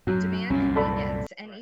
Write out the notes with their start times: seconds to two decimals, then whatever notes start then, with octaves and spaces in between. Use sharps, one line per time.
0.07 F#2 F#3
0.50 C2 F#2 A#2 C#4
0.75 A4 D5 B5